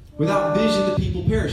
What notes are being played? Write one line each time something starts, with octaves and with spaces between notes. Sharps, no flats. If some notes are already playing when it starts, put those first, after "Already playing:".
D4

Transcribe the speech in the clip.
Without vision, the people perish.